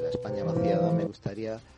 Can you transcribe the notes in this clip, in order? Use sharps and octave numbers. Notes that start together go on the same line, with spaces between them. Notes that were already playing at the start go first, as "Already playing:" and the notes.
Already playing: B2
C3
E3
F3
F3
E3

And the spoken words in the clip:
la España vaciada, me gustaría